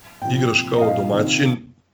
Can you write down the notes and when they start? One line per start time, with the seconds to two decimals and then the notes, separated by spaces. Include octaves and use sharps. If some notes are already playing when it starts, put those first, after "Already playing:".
0.21 A#2 F3 G5
0.52 C3 F3
0.78 D#5
0.82 A#2 F3 F5
1.12 C3 D#3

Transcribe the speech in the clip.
igraš kao domaćin